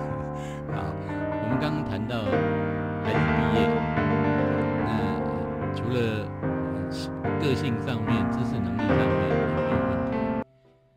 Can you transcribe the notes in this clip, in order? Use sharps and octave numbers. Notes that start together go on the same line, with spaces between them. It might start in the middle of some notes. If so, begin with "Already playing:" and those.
Already playing: D2 D3 C4
G2 D#3
D4
D#4
D4
C2 A#2
C4
G2 D#3 A#3
A3
D#2 D#3 A#3
A3
A#3
A#3
G2 D3 A3
A#3
D4
C4
A#3
D2 D3 A3
A#3
C4
G2 D3 C4
F2 C3 D#3 C4
G2 D3 A#3
C2 A#2
D4
F2 C3 D#3 C4
C4
A#3
A#3
C4
C2 A#2
A3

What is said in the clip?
好，我们刚刚谈到孩子毕业哈、对，那呃除了呃个性上面、知识能力上面也没有问题，